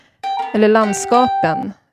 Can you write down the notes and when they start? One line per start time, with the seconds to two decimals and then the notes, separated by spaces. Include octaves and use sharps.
0.24 G5
0.39 A#3 B3
0.81 G4 F#5
1.14 G5